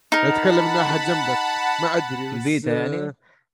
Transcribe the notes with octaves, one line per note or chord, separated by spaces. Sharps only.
D#4 A#4 F#5 A5 B5